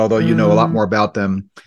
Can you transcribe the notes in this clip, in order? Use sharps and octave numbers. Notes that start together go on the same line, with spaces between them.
E3